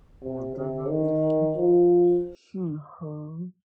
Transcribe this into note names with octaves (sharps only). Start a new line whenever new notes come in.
C3
C3
D#3
F3